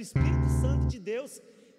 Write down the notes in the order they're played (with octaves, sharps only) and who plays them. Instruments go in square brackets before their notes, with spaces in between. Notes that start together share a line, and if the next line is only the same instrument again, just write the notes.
[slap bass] D2 C3